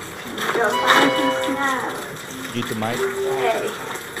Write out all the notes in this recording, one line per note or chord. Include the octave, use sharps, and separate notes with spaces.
C3 B5 C#6
G4